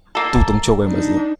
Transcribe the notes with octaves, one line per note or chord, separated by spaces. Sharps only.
A#3 A4
D4 D#4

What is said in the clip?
多懂交关物事。